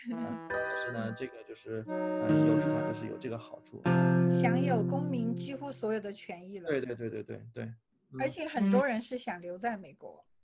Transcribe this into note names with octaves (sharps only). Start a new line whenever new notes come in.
E3
G4 B4 D#5 G6 A6
F#3 D#4
D#3
C3 F3
G3